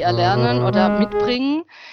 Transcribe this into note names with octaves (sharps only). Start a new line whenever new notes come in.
A#2
B2
B2
G#3
G#4